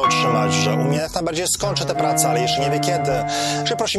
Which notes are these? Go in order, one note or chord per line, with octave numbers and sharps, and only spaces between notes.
D#3 B3 F5 C#6
C#3
D#3 F5
D3